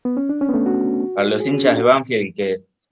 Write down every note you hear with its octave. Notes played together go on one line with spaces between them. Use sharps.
B3
C#4
D4
C#4
B3
A3
F#4
G#4
C#4
D4
F#4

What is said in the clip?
Para los hinchas de Banfield que